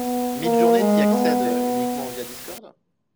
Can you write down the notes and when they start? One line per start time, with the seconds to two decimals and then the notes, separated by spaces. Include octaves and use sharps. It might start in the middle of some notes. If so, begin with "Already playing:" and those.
Already playing: B3
0.43 A#3
0.79 G#3
1.14 B3